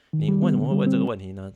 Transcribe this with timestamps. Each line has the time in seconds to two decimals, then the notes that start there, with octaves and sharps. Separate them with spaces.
0.13 D#3
0.28 G3
0.42 B3
0.57 D3
0.71 G3
0.87 C4